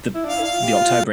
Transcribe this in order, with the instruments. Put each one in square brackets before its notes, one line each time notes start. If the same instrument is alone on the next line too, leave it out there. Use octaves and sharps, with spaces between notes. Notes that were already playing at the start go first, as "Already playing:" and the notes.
[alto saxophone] E4
[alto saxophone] D4 [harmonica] F5
[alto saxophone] E4
[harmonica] F5
[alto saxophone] F4
G4
F4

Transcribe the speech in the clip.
the the October